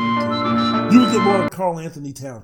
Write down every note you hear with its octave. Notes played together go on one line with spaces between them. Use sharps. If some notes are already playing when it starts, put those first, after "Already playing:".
Already playing: A#2 C6
D4
E6
A#2 D6
E6
A3
E6
A#2
C6
D4